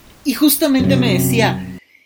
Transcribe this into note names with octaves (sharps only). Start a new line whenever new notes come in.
F#2 C3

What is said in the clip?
Y justamente me decía,